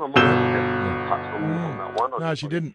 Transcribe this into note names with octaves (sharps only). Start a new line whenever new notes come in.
G1 B2 E6 G6 E7 G7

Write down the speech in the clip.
I'm not Yep. sure if Emily Yeah. touched on, Mm. on that one. I No, she didn't.